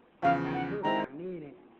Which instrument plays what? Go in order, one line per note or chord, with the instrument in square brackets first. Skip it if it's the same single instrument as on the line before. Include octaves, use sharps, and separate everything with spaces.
[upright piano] E2 C#3 F3 [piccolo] F5
[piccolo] F#5
[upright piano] D#3 G#3 C4 E4 [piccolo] A#5